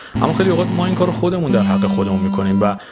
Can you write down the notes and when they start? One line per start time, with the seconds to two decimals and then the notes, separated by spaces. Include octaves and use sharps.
0.15 A2 C3
1.49 G3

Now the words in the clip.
اما خیلی اوقات ما این کار خودمون در حق خودمون می‌کنیم و